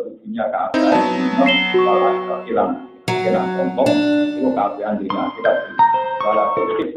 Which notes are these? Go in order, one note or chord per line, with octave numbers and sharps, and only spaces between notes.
C4 D#4 E4
F#3 B3 A5
C7 E7 G7
F#4 C#6
F#3
D4
C6
G6
A#5
C5
C#6
A4